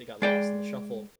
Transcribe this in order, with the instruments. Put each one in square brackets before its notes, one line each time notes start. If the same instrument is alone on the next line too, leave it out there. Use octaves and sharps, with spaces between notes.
[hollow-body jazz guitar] G#3 D5 G5